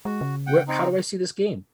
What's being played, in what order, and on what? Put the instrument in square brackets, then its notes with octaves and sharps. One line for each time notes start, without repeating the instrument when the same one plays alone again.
[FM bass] G#3 [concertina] F#4
[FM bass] C#3
[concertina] F#5 G5
C4 D#4